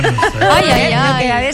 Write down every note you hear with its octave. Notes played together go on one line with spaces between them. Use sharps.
D#4 B5
B3 D5
D#5
F3
D3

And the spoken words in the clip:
Ay, ay, ay.